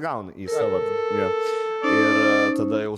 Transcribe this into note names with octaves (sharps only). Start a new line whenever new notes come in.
A4 A#4
C#4 D#4 C5 D5